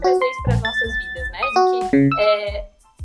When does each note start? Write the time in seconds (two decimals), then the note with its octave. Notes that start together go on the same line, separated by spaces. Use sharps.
0.04 F#4
0.22 C6
0.47 A#1
0.65 A6
1.43 D#6
1.56 F#4
1.93 C#3
2.12 E6